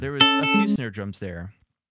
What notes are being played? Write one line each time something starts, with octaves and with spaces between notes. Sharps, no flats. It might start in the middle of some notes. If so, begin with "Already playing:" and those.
C#4 A4
A4
G#3